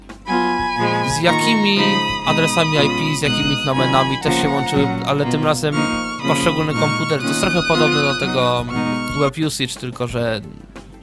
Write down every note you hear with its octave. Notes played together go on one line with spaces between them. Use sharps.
F#3 B3 F4 G#5 B5
A#2 F3 G#3
D#3 A#3 F4 A#5 C#6
C#3 F3 G#3 D#4 B5 D#6
B2 G#3 D#4 B5 D#6
B2 G#3 C#4 F4
B2 G#3 D#4 D#6 F#6
D#3 F#3 C#4 F4 G#5 B5
C#3 F3 A#3 C#4 F4 F#5 A#5
A#2 F#3 C#4
B2 A#3 F4
F3 A#3 D#4 C#6 F6
C#3 F3 A#3 C#4 B5 D#6
A#2 G#3 D#4 C#6 F6
D#3 A#3 C#4 F4 D#6 F#6
F3 B3 F4
F#3 B3 D#4
B2 G#3 B3 D#4 C#6 F6